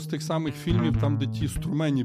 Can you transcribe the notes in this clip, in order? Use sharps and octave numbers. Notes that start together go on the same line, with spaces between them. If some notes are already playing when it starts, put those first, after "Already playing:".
Already playing: D#3
D3
A2
A#2
A2
F2
D#3